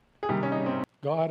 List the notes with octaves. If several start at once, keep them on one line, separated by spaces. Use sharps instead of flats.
G#4
C3 D#3 G3 G4
C#4
D#4
C4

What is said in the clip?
God,